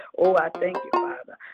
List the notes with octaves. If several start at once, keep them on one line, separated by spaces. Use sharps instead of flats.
F3
F3
C5 B5
F4 A#5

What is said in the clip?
Oh, I thank you, Father.